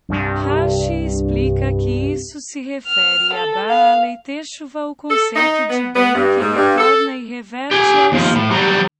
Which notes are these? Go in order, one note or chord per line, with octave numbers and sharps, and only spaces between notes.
C2 G2
F6
A4
F5
A4
D#4
B3
B3
G2
G#2
G2
A4
G4 G#5
D#2 F3
A2
F#3 G3